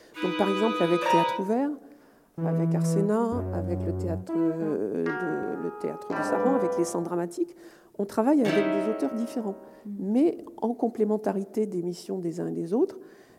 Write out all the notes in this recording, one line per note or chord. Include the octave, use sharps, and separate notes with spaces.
D#4 E4 B4 D#6
C5 D5 A#5
E3
F#2
E4
G#3
A#3 F#4
G#4
F2 A2 G3 G#3 D4 G#4 C5
B4 F5 D6
D#3 C#4 D#4 E4 E5